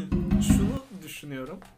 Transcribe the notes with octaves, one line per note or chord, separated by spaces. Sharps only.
F3
G#3
B3